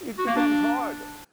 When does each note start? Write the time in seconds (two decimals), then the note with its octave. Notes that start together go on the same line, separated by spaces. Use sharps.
0.19 F#4
0.27 A#3
0.36 D4